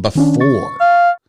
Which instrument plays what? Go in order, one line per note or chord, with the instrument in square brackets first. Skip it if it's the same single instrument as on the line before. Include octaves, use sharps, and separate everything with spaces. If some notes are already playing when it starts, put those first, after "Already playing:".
[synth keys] D#3 C#4 D4
C#6 A6
[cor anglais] F5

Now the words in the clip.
before.